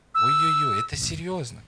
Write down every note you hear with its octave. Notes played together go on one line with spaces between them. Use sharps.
E6